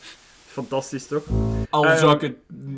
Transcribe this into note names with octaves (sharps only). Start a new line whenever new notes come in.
A1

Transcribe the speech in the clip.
Fantastisch, toch? Al, Eh, zou ik het,